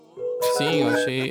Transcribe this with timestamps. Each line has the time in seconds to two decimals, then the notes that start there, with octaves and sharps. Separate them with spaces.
0.17 G4 A4 B4
0.40 B4 D5 D#5 B5 C6
0.54 G#4 C5 D#5 F#5 E6 F#6
0.67 D4 G#4 B4 C5 G#5 F#7
0.80 D4 E5 G#5 C#7
0.92 B4 D#5 G#5 G6 G#6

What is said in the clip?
Sim, eu achei.